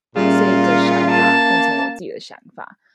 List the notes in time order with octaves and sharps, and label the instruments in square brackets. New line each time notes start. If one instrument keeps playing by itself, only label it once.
[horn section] A#2 F4 [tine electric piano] G3 G#4 [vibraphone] C#4 E5
[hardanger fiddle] A#3 A5